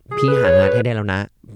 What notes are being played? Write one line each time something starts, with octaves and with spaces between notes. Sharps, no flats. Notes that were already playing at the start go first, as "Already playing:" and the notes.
G#4
B4
C#5
B4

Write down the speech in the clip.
พี่หางานให้ได้แล้วนะ